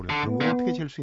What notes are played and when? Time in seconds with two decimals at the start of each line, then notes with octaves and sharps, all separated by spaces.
0.09 D3
0.28 B3
0.41 A#2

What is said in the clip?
그래. 그런 걸 어떻게 잴수